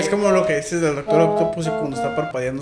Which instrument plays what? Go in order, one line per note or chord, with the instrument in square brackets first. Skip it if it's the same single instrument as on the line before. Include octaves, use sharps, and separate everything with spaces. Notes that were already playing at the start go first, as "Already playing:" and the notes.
Already playing: [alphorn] G3
[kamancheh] D#5
[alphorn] G#3 [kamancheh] E5
[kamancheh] E5
[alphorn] A3 [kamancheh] F5
[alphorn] A#3 [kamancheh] F5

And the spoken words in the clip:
es como lo que dices del Doctor Octopus y cuando está parpadeando